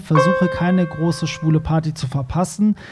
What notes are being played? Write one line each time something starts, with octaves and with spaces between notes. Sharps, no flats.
C5 C#6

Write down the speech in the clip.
Versuche keine große schwule Party zu verpassen.